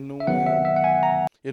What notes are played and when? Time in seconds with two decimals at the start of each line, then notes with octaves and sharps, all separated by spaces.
0.20 E5
0.27 D#3 F#3 B3 F#5
0.46 E5
0.65 E5
0.76 F#5
0.84 G#5
1.03 A#5